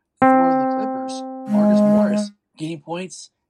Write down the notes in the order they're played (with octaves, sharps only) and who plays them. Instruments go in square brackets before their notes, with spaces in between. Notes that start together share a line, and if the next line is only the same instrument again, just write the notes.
[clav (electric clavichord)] C4
[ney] G#3